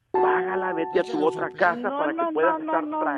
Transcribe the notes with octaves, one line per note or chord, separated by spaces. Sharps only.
F#4 A5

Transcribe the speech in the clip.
págala, vete a tu otra casa No, para no, que puedas no, no, estar no,